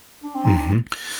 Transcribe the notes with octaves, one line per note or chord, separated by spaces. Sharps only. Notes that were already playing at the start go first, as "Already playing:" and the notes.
D4
C4
D#4
D4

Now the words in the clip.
Mhm.